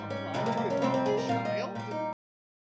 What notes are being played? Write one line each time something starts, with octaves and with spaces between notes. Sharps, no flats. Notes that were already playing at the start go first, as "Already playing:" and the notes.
Already playing: G#2 G3
C#4
F2 C3 G3 G#3
A#3
A#3
C#4
F2 C3 G3 C4
C4
G#4
A#4
A#2 G3 F5
D#5
A#2 G3 G4
D#4